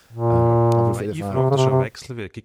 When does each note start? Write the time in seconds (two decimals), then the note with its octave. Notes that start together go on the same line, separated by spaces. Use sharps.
0.13 A#2
1.33 C3
1.51 C#3
1.57 C3
1.70 C3